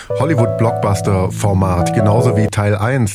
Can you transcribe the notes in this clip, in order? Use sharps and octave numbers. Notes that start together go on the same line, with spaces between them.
A2 B4 D5
A2
C#5 E5
E3
A2 D5 F#5
E3
E3
A2
E3
E3
E3 D5 F#5
A2 C#5 E5
A2 G#4 B4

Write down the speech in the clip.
Hollywood-Blockbuster-Format, genauso wie Teil 1.